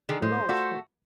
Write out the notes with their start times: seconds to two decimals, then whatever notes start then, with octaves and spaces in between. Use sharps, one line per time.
0.09 D3 D#3 G#4
0.22 A2 G#3 C5
0.49 A3 F4 F#4 A4 D5